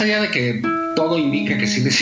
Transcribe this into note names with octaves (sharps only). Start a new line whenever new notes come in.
E4
G#3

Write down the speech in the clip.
allá de que todo indica que sí les